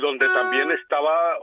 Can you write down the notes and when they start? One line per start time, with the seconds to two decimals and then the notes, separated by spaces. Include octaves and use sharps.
0.21 F#4 F#6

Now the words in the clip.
donde también estaba